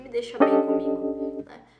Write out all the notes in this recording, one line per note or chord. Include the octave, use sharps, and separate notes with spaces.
C#4 D4 G4 A4 D#5